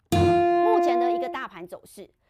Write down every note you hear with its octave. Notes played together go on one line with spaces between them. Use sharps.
F4